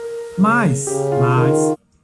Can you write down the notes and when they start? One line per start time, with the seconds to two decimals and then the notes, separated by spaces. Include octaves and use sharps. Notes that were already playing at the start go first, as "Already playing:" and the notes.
Already playing: A#4
0.38 C#3
0.87 C#3 G4
1.12 F4
1.37 D#3